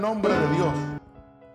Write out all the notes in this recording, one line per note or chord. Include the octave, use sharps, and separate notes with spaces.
G#3
B3
D3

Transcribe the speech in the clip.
nombre de Dios.